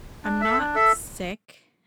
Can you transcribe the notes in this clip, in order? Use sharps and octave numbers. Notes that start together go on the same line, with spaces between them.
D4
A4 E5
D4
A4 E5